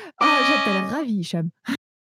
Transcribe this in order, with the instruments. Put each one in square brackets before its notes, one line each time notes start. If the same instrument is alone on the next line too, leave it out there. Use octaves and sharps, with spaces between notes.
[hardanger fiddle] C#4 D#5 [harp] D6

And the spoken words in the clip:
Ah, j'ai- t'as l'air ravi, Hicham.